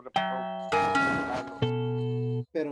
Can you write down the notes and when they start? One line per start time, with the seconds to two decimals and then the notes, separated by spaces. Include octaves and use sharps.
0.16 F#3 E5 G5
0.72 G2 A#4 G#5
0.95 C#4
1.62 B2 A4